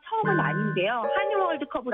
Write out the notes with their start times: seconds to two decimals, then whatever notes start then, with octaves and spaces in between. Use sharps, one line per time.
0.23 D#3 G3 C6 F#6 G6 A6
1.03 A#4 C#5 D5 G#5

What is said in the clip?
처음은 아닌데요. 한일 월드컵을